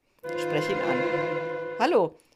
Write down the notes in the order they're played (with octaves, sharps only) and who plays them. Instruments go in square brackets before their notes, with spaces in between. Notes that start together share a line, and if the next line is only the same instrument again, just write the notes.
[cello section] D#3 F4 C5 [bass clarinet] B4